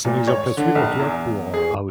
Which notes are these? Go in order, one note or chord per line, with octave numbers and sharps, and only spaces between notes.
A#2
C#5
D3
A#1
E2
G#4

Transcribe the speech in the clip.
c'est un exemple à suivre, toi, pour, euh, Ah oui.